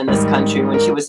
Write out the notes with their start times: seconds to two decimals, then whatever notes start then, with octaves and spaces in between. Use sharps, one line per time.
0.08 G#2 D#3 G3
0.74 A#4